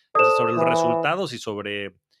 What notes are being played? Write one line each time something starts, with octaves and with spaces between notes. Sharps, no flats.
A4 C5 D5 D#6 E7
E3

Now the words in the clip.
sobre los resultados y sobre